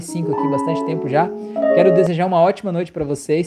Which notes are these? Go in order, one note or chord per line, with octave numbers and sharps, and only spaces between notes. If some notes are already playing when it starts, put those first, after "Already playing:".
D#4
G#4
A5
C#4 B5
C#4 A5
A4 E5
F#4
A3
G#4
A3
A3
C#4 E5
D#5
G#4 C#5
D#5
G#4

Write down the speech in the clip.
cinco aqui, bastante tempo já. Quero desejar uma ótima noite para vocês.